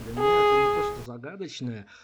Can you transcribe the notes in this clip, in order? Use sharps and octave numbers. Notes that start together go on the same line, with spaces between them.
G#4